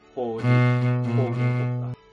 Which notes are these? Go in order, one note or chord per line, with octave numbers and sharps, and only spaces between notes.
B2
A#2
B2